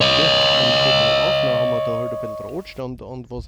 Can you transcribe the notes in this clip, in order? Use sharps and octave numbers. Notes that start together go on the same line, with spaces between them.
C#5 D#5